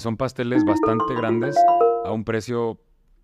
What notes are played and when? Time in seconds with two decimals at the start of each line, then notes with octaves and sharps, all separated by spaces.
0.55 D#4
0.68 E4
0.83 A4
1.00 C6
1.16 B5
1.29 F4
1.43 C#5
1.56 F5
1.68 B5
1.81 A#4